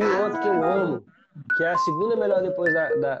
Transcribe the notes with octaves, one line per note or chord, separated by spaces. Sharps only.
B3 C4 D#4 F4 A4 B4
G#3 B3
E4 F#5
F#4 G4 A#4 F5 G#5 D#6
F#2 A2 F3 G3 F6
F#6
C6
B4
C#5
A6
A#4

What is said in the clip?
Caça. ontem que eu amo que é a segunda melhor depois da, da,